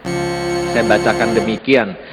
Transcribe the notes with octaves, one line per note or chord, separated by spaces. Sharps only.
C#2 F3 C#7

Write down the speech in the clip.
Saya bacakan demikian.